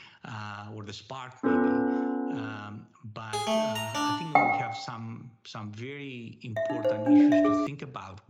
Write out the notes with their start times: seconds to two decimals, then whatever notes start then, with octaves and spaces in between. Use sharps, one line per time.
1.43 B3 C#4 F4 A4 B4
3.33 G#4
3.47 A3
3.76 A#5
3.95 D4
4.35 G5
6.56 E5
6.70 D#4
6.85 C5
7.06 D4
7.20 D5
7.32 E5
7.45 G#4